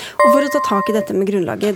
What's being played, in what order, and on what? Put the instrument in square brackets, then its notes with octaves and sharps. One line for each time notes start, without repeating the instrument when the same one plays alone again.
[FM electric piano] D5 C6 A#6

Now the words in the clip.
Og For å ta tak i dette med grunnlaget.